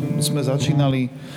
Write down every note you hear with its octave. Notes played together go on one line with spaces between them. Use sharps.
D3
B2
C#3